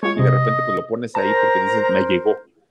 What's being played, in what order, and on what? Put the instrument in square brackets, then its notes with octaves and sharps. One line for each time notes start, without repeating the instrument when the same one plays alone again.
[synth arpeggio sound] G#3 F4 [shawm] C#5
[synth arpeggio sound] C3 G#3 [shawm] D#5
[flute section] A#4 C5 [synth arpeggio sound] A5 [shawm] A#5